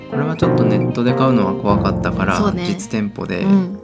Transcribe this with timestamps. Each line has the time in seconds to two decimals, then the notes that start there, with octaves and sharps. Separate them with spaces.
0.12 A3 B3
0.42 B2 D3 D#3 F3 B3 C4
1.08 C3 A#3
1.69 C2 F2 A2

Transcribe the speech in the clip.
これはちょっとネットで買うのは怖かったから、ね。実店舗でうん。